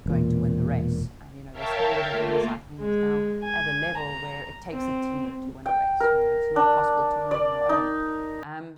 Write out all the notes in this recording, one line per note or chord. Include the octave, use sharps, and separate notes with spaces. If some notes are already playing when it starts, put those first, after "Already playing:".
E1 A#2
A#4 C#5 E5 F5 G5 A5
A3 A#3 F4
G#3
G#5
A#5
C4
G5
A#4
D4
D5
D#4